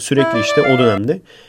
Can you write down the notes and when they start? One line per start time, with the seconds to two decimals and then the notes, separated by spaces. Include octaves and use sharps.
0.18 E4
0.34 D5
0.48 D5
0.64 F5
0.79 E5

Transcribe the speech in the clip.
Sürekli işte o dönemde